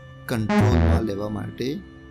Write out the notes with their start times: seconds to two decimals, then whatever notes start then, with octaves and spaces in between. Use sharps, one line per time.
0.49 G#3
0.61 G#2
0.72 E2